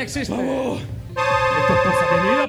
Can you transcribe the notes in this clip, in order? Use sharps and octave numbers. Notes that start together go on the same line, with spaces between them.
C5 C#5 A5 D#6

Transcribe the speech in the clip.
existe. ¡Vamos! Esto es Posa. Bienvenido a